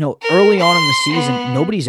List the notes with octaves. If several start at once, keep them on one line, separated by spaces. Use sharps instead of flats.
A#4
C6
B3